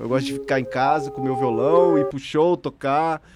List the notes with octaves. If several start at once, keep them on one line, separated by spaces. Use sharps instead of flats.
C#4
G#4
G#4
C5
G5
G#4
G5
G#4
G#4
G4
C#5